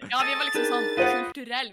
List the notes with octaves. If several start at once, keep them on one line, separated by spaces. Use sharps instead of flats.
G#4 A4 D#5 A6
D4 D#4 G4 G#4 A#4 B4
F4 B4 C5 D#5 F#5